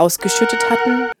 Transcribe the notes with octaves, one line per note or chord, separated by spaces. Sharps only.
A#4 F#5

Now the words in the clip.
ausgeschüttet hatten,